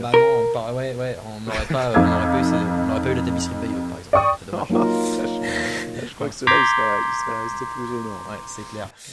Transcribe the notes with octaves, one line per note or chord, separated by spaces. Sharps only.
A#4
F2 D#4 F5 D6 E6 G#6
D5 G5 C#6 D#6
F#3 A#3 D#4 F4 A#4
A#5 C6 D6 G6 G#6 B6